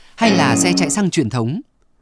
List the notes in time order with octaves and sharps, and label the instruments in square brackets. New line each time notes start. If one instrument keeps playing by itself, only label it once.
[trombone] A2 [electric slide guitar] F#3 C#4 G#4 B4 D#5